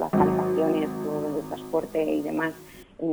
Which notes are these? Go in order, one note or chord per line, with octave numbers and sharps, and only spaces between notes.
G#1 F#3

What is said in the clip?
las calefacciones, por el transporte y demás en